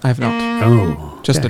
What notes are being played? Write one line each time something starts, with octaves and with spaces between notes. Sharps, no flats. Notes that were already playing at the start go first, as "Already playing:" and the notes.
A#3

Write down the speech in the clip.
I have not. Oh, Just okay.